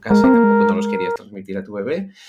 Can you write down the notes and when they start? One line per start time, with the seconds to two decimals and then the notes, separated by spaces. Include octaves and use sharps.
0.10 G#3 A#4
0.24 C4
0.34 A#3
0.44 G#3
0.78 A#4